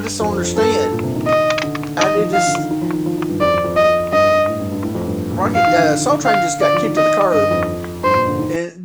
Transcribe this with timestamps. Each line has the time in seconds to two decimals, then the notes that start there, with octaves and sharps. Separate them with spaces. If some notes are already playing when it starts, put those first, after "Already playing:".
Already playing: G2
0.21 F2
0.32 F2
0.44 F2
0.56 G2 A4
0.92 A#2
1.03 C3
1.16 D#3
1.27 D#5
1.63 D3
1.99 D#3 D#5
2.16 F3
2.34 D#3 F5
2.47 D3
2.58 D#3
2.70 D#3
2.81 F3
2.93 D#3
3.06 F3
3.17 D#3
3.29 G2
3.40 F2 D5
3.53 F2
3.64 F2
3.76 D#5
4.12 G2 D#5
4.48 A2
4.59 G2
4.72 G2
4.83 A2
4.95 F2
5.07 G2
5.31 A#2
5.43 G2
5.55 F3 F5
5.67 D#3
5.79 D3
6.26 F5
6.61 D3 D5
6.73 F3
6.85 D#3
6.97 D#5
7.32 G2 D#5
7.51 F2
8.04 G2 C5
8.15 A#2
8.28 D3
8.39 D#3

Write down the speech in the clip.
just don't understand. I just Rocky uh, Soul Train just got kicked to the curb, and